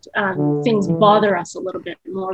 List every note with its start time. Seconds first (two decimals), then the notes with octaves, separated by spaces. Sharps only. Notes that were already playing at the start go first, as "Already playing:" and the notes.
0.36 D3
0.86 E3